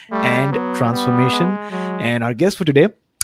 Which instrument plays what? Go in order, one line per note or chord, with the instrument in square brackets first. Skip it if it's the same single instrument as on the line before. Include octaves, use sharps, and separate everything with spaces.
[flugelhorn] G3 [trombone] A3
[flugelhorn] F#3 [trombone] B3
[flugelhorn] G3 [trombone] B3
[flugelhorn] G#3
[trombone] F#3 [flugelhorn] G#3